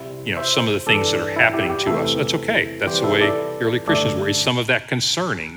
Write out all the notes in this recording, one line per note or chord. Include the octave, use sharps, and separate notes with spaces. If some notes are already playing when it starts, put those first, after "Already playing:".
Already playing: C3 G3 C4 E4
C5 E5
G2 E3 G3 D4 A4 D5
E4
G4
G4
E2 C3 E3 A3 E4 A4
C3 E3 G3 G4 C5
E4 A4
A4 D5
G2 D3 A3 A4 D5